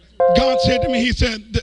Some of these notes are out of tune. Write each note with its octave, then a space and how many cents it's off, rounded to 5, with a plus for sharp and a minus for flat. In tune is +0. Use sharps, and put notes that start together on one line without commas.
C5 +0 F5 +0